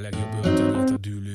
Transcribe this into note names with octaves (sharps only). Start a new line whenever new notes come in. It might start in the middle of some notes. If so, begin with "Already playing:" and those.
A2
F#3 C4 D#4
C4